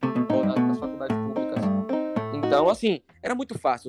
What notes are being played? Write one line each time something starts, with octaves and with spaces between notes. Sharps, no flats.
C3 A3
B2
A2 C4 D#4
G2
B2 A3
C4 D#4
A2 A3
C4 D#4
A2
G2 A3
C4 D#4
A2 A3
D#4 F#4